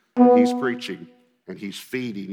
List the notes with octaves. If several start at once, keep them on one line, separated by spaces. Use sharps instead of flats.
B3